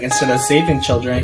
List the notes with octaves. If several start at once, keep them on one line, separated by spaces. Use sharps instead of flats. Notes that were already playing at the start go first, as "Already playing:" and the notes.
G#4